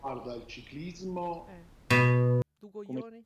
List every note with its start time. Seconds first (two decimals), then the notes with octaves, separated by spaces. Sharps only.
1.90 B2